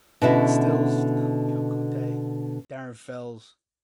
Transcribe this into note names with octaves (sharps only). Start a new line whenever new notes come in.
B2 D3 C#4 E4 F#4